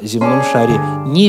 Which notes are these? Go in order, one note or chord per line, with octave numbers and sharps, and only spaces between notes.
C#4 G#4 D5 A5 C6
D2 G2 D3